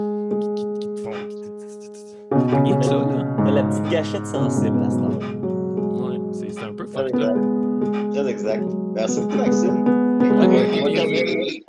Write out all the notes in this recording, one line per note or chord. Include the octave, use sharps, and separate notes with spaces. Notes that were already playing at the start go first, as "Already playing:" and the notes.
Already playing: G#3
G#3
C#3
B2
C#3
C#3
C#3
G#2
C#3
B2
G#2
B3
F#3
G#3
F#3
G#3
B3
G#3
G#3
G#3
F#3
G#3
B3
G#3
G#3
B3
G#3
G#3
B3
B3
G#3
F#3
G#3